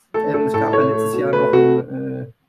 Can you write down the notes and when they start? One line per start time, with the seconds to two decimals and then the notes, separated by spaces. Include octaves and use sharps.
0.14 A3 A4
0.34 A3 A4
0.54 A2 A4
0.73 A3 C#5
0.93 A3
1.13 B2
1.33 A3 B4
1.53 A3 F#4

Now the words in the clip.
Ähm, es gab ja letztes Jahr noch ein, äh,